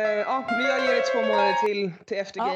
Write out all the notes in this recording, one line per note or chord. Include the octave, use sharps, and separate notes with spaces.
E5
F5
C#5
C5
E5
C#5
C5
C#5
A#5
G#5
A#5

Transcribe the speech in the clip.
ja, men jag ger det två månader till, till efter Ja.